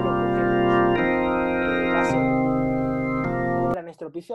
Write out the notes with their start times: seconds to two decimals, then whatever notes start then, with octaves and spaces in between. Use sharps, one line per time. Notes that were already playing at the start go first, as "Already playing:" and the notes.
Already playing: C3 G3 A#3 F4
0.96 F3 C4 D#4 A#4
2.10 C3 D#3 C4
3.24 C3 F3 A#3